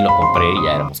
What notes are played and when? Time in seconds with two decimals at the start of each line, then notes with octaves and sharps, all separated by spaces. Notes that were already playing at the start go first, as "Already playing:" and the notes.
Already playing: G#3 F5
0.09 B5
0.22 C6
0.35 D6
0.57 D#6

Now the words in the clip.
lo compré y ya éramos